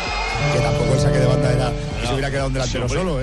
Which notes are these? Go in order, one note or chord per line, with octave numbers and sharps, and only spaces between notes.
B1 D3